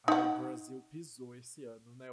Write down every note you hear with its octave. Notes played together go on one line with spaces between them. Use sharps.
D#4 F#5